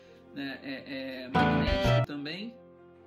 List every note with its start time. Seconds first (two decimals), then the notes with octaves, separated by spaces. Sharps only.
1.35 E2 A3 B3 D4
1.67 A3 C4 D5 G5
1.84 B2 A#3 E5